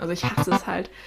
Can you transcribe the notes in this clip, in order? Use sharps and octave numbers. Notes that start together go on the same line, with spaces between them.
B2
B2 D3
G3 B3